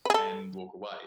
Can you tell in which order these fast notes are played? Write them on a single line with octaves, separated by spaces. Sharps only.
B4 G#4 A4